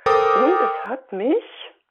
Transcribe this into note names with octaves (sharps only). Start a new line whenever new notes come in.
A4 A#4 C5 G5 D6 D#6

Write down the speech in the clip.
Und es hat mich